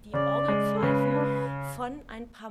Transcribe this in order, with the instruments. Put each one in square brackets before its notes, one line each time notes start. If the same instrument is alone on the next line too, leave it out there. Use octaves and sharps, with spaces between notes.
[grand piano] C#3 [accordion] D5
[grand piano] G#3
[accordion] A4
[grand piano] C#3 [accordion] B4
[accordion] D4